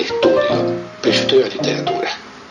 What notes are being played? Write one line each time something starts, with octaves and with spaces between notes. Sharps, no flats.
A#4
C5
D5
A#2 F3 C4 D#5
A#2 G3 C4
D3 F3 C4 D#5
F5